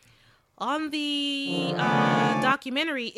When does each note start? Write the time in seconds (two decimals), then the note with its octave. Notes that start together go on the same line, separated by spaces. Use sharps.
1.47 D3 D#3 F3
1.80 C#3 A3 C#5 D5 G#5 D6